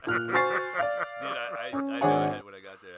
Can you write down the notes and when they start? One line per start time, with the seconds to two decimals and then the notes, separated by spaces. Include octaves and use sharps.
0.07 A#2 F6 F#6
0.33 F#4 C5 G#5 C#6 A6 C7
0.79 D5 F5
1.73 C#4
2.01 G#1 D4 G#4 C#5 F#5 G#5